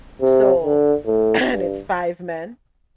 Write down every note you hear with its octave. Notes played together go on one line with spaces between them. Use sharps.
C3
D3
A2
G2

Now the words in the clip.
So, and it's five men.